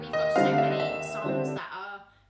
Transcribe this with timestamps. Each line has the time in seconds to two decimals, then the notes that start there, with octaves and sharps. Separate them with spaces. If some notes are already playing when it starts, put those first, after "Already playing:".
Already playing: D#2
0.13 D#5
0.36 D3 G3 C4 F5
0.58 E5
0.70 D#5
0.80 D#2 E5
1.24 D3 G3 C4